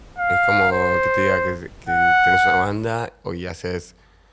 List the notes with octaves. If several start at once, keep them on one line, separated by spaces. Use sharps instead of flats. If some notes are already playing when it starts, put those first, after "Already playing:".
F5
C5
F#5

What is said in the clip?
Es como que te diga que, que tenés una banda o y haces